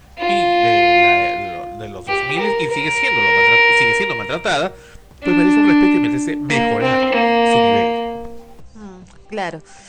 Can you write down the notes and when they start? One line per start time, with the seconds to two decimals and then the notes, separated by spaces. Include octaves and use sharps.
0.19 F4
2.07 G4
2.39 A#4
2.70 A#4
5.23 D4
6.49 A#3
6.81 C4
7.12 A#3